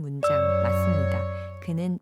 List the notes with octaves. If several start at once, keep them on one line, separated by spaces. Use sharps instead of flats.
F#2 C#5 D5 E6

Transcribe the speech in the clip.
문장 맞습니다. 그는